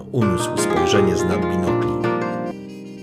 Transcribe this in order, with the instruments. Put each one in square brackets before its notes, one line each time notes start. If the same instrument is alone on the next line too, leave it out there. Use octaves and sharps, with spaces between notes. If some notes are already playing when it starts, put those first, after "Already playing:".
[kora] A#2 D4
D#4
F3 G#3 F4
G#4
G4
A#2 G#4
F4
F3 G#3
F4
A#2 D4
F3 A#3 D4
C5